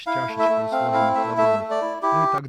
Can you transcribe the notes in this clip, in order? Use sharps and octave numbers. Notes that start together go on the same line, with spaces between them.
E4 F5
A3
E5
A3
C4 F5
E4 F5
A3 E5
A3 E5
A3
D5
E4
E4 G4